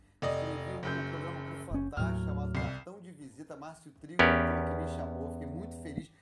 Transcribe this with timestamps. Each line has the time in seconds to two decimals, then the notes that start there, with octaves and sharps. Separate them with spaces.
0.22 F1 D5 D#5
0.83 F#1 F#2 G6
1.71 F#1 C#4
1.97 D#2 A2 F#3 F6
2.55 C2 C7
4.19 E2 B3 C#4 G4 A#4